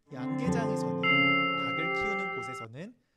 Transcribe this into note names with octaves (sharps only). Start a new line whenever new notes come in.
D3 C4
F3 A4
C#3 E6 C7 F7
G4